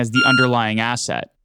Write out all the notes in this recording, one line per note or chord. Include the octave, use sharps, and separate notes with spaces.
F6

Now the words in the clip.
as the underlying asset.